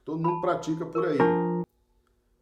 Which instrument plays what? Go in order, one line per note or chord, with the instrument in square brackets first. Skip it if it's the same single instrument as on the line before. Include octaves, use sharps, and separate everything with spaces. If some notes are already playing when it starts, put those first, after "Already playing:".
[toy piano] A5 B5
A#4 C#6
[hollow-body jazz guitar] F3 A#4 [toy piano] D4 A5 C#6